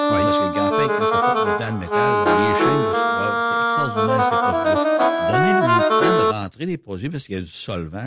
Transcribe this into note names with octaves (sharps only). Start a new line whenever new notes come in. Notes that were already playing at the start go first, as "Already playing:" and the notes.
Already playing: D4
D4
A3
G#3
A3
A#3
B3
A3
G#3
G#3
D#3 F3 G#3
E3 F#3 A3
A#3
A3
C4
B3
A#3
B3
E4
D#4
D4
D#4
B3 C#4 E4
F#4
E4
F4
D#4
A3
E3 F#3 A3